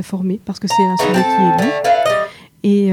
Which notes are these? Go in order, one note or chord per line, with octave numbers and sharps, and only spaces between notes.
A#5
C#3 E3 B3 D#4
C4 A4 A5
D3 A3
E4 A4 B4 F5
G3 D#5